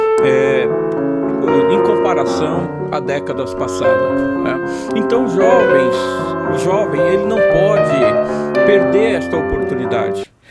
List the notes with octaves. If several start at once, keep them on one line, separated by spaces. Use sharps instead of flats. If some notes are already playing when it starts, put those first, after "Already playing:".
Already playing: A4
D2
D2
E3
C#3
D2
F#2 A#4
F3
F#2
F2
D3
F#3
F#2
F#2
F#2
F#2 C5
C#3
F3
C#2
C3
C#2
F#3 C#5
C5
B4
F#3 C5
F#2
E3
G2
E3
G2 C5
G2
D5
D#3
D2 D#5
E5
D2 D#5
D#5
D2
C3 D5
F2
F2
G2
F#3
G2